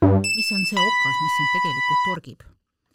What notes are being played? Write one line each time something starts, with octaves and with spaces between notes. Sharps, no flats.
G2
E7
B5